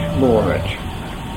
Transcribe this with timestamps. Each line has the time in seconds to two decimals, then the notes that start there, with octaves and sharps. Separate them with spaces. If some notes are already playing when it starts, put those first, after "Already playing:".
Already playing: G2 E3 D5
0.08 E5
0.16 G2
0.24 E5
0.39 D2 D5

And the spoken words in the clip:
боговете.